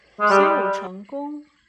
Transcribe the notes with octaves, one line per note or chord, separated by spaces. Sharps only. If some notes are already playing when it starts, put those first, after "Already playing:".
G#3
G3